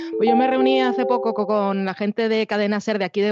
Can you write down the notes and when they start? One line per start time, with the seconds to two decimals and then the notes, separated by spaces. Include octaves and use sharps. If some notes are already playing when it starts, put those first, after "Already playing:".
Already playing: E4
0.13 A4
0.27 G5
0.58 G4
1.02 C5